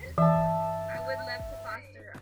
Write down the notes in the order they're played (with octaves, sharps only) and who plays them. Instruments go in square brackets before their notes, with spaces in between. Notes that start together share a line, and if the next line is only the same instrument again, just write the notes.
[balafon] E3 [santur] E5 A5